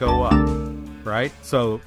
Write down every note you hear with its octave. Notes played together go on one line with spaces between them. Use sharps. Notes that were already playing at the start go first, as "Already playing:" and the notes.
G1 D2 A5
C2 D3 A3 D4 A#4 E6